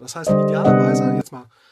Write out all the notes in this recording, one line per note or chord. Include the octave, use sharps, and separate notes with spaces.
D3 G3 C5 D#5
C3 G3 B3 D4 D#5 F#5